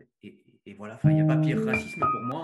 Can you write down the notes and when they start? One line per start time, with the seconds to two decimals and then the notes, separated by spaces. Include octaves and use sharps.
1.04 D#3
1.53 A3
1.73 D7
2.02 D#6